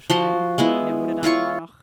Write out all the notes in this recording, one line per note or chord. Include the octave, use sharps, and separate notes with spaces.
F3 F#4 C6
G#3 B3 E4
E4 F4 C#5 C#6